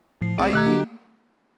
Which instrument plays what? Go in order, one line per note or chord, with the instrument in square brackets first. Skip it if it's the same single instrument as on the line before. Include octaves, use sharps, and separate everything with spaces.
[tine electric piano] A2 C7 [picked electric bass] F3
[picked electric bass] C2 A3 C4 [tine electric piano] G#4 [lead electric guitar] C5 D5
[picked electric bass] B2 D#3 [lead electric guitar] G4 [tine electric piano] D#5 A#5 [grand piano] E6 F#6 G#6
[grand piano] D3 F#3 [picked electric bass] D4